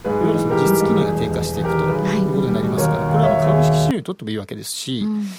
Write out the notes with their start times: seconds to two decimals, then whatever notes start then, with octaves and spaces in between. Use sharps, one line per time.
0.04 G#2 G#4 B4
0.21 E3
0.35 G#2
0.50 E3 G4 A#4
0.66 G3
0.81 G#2
0.96 E2 G#4
1.12 E1
1.27 E1
1.41 E1
1.56 E2
1.64 G4 A#4
1.72 D#3
1.87 B1 G#4 B4
2.02 G3
2.17 G3
2.33 G3
2.48 G3
2.62 B2
2.77 D#2 A#4 C#5
2.93 D#2
3.09 D#2
3.23 D#2 C#5 E5
3.39 D#2
3.46 G#4
3.53 D#2